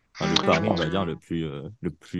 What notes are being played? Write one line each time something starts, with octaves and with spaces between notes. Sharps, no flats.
G3
D#3
G3
E3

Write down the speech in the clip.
le pari, on va dire, le plus, euh, le plus.